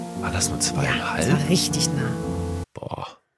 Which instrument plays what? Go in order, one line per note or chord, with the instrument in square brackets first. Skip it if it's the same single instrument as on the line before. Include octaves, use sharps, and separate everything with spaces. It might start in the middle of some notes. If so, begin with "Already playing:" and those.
Already playing: [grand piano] F3 A#3
F#2
D3
F3
A#3
F#2
D3
E3
A3
F2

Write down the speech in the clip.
War das nur zweieinhalb? Ja, es war richtig nah. Boah.